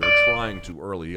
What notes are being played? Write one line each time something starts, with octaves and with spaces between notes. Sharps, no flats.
D5